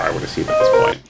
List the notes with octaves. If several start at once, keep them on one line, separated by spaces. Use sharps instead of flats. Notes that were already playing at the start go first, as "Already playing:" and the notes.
Already playing: G5
D#5
C5
A#4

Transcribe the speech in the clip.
I would assume at this point.